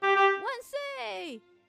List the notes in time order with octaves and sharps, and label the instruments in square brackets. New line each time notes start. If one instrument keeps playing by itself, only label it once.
[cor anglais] G4
G4